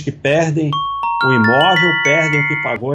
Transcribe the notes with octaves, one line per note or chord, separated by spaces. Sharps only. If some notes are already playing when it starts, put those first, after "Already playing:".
C#6
A#5
F6
A6
F#7
B6
C#7
C7